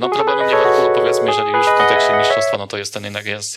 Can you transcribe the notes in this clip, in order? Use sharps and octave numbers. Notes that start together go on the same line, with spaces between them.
F#4
G#4
A4
G#4 B4
B4 D#5
A4 C#5
F#4
G#4
G#4 B4
B4 D#5
D#5 F#5
E5 G#5
D#5 F#5
C#5 E5